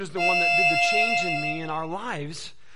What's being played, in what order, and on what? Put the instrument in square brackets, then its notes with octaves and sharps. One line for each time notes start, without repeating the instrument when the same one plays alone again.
[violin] F5 E7